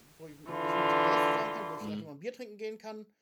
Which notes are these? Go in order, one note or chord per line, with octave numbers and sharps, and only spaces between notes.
D3 E3 F4